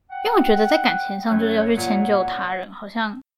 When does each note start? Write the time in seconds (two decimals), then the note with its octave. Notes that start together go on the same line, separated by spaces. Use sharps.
0.10 F#5 G5
1.29 F#2 C#5 F#6
1.77 A#2 F#5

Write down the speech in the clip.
因为我觉得在感情上就是要去迁就他人，好像。